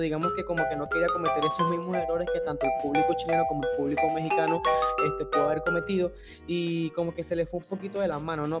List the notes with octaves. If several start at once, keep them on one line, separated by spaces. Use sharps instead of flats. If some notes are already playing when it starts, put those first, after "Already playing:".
G#4 E6
C5 E5 G5 F#6
G#4 F6
D#6
C5 E5 G5 D6
C#6
B4 C6
E5 G5
B4
E5 G5
B4 G5
E5 G5
B4
E5 G5
G4 G#5
A5
B4 D#5 G5 C#6
D#6
G4 E6
B4 D#5 G5 D#6
G#4 F6